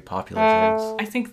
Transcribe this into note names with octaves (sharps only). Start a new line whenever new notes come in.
A3